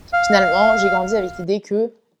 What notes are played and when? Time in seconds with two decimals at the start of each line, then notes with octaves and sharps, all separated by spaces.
0.13 F5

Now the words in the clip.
finalement, j'ai grandi avec l'idée que